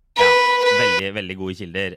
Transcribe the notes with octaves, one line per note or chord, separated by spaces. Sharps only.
B4
B4